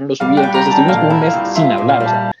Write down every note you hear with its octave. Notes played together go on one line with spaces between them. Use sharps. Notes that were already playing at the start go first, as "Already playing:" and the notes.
G3 F5
G5
G3
A#5
D3
A5
A#2 F5
E4
F5
C2
F4 E5
A#2
F5
G3
A5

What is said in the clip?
no lo subía, entonces estuvimos como un mes sin hablar, o sea,